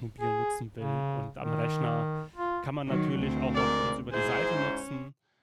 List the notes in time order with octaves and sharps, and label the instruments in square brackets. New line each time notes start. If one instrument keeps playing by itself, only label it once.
[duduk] G#4
C#3
D#3
F4
[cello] D#3 F#3
D2 C4
[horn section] G#2 A#4 D5
[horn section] G#2 E4 C5 [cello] G#4
[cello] C#4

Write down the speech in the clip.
mobil nutzen will. Und am Rechner kann man natürlich auch auf uns über die Seite nutzen.